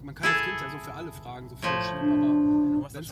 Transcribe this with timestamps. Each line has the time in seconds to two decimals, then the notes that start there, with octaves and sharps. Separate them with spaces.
0.23 E4 G#4 A4
1.62 A2 F3
2.00 D4